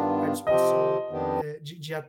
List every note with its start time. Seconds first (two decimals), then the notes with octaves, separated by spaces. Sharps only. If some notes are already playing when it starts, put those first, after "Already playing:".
Already playing: G2 D#3 B3 D4 F4
0.46 C3 F3 C4 G4 D#5
1.10 F2 D#3 B3 D4 G4